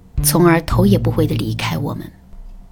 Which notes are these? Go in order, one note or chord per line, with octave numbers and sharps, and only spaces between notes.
D3
A1 A#2